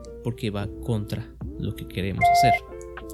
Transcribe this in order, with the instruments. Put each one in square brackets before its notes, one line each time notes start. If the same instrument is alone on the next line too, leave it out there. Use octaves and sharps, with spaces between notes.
[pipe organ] F5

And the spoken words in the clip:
porque va contra lo que queremos hacer.